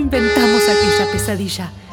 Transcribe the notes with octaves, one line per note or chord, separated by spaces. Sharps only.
D4 G#4